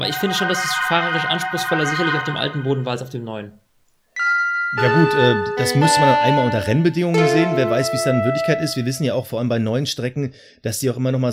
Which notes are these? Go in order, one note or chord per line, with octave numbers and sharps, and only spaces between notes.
F#5 A#5 C6 D#6 F#6 G6
F6 B6
G#4 A5 F#6
B3
D4 A5
F4 A4 E5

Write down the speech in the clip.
Weil ich finde schon, dass es fahrerisch anspruchsvoller sicherlich auf dem alten Boden war als auf dem neuen. Ja gut, äh, das müsste man dann einmal unter Rennbedingungen sehen. Wer weiß, wie es dann in Wirklichkeit ist. Wir wissen ja auch vor allem bei neuen Strecken, dass die auch immer noch mal